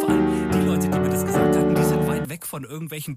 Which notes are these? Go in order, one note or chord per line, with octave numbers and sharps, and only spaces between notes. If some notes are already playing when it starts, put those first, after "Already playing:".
Already playing: D#4 G4
D#2 D#3 F#3
F#2 D3 F#3
F#2 D3 F#3 D4 F#4
G4
D#2 D3 F#3 A3 D4 F#4
D#2 D3 F#3 A3